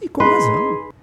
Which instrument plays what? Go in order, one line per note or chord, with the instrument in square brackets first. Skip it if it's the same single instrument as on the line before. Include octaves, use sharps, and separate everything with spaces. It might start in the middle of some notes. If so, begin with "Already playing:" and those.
[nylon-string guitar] D#4 [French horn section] G#4 [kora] B4 [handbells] C6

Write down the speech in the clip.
E com razão.